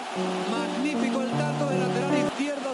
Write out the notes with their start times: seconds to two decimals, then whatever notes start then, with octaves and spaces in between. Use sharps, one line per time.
0.16 F#3
0.55 D4
0.94 A#3
1.32 D3
1.71 F#3
2.10 D4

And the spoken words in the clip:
Magnífico el tanto del lateral izquierdo